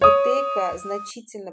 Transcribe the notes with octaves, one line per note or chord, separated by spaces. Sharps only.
C#5 D#6